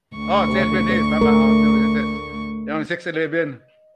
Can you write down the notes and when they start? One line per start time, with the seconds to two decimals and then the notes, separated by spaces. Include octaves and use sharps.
0.14 D2 C#6
1.21 A3 A#4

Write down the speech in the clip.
Oh, si Washington. Elvin Hayes. Tama. Oh, si Elvin Hayes. Yung 6'11".